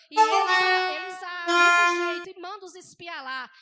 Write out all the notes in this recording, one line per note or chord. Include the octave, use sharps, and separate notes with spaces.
A4
G4
F#4
F4